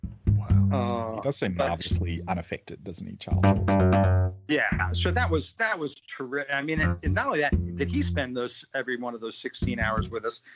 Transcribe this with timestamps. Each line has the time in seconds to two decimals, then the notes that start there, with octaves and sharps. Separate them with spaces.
0.03 A2
0.27 G#2
0.50 G2
1.91 F2
3.31 F#2
3.43 G2
3.56 F#2
3.68 G2
3.79 F#2
3.92 G2
4.03 F#2
4.72 F2
6.77 F#2
6.82 F2
7.06 F#2
7.52 F2
9.62 G2
9.81 G2
9.97 F#2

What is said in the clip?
Wow, uh, he does seem marvelously unaffected, doesn't he, Charles Schwartzel? Yeah, so that was that was terrific. I mean, and not only that, did he spend those every one of those sixteen hours with us?